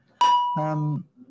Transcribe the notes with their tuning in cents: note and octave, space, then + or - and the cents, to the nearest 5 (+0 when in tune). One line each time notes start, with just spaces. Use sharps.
B5 -20